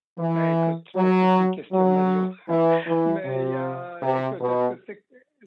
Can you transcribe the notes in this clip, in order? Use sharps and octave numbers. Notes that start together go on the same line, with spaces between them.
E3
F#3
F#3
E3
E3
C3
C3
B2